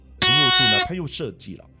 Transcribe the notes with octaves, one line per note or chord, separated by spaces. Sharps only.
F#4